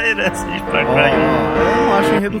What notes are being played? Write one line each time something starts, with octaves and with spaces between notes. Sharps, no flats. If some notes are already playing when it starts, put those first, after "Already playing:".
Already playing: D4
G1 G2 F3
D2 D3 F3 A#3
D2 C3 D#3
G1 G2 F3 A#3
C3 D#3